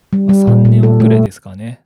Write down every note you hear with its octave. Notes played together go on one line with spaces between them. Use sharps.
G3
G3
A#2
A#2
A4
A3